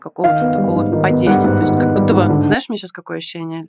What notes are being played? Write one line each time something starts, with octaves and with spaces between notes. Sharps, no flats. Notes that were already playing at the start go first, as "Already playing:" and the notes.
D#3 F5
B3
G3
G#2
D#3
B3
G3 F#5
G#2
D#3
B3
G3
G#2
D3